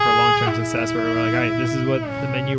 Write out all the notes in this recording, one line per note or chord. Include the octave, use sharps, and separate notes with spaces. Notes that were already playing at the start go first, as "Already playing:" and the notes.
Already playing: G#4
E4
C#4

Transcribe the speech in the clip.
for long term success where we're like, all right, this is what the menu